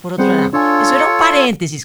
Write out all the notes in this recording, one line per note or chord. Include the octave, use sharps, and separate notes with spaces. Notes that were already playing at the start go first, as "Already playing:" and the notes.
G3 B3 C4 G#4 C5 F#5
D4 F4 A4 C#5 G#5
C#7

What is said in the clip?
por otro lado. Eso era un paréntesis